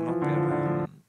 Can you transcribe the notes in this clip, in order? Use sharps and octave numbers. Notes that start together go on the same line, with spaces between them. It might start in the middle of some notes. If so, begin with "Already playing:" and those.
Already playing: E3
F3
D3
F3
D3
F3